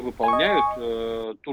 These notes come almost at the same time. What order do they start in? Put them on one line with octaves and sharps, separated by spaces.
G#5 C#6 D#5